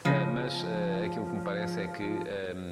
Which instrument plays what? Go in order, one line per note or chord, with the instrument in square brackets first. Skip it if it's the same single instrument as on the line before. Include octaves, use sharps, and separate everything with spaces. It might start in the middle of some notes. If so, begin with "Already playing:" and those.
[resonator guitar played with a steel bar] C#3 G#3 [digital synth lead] F3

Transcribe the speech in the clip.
mas aquilo que me parece é que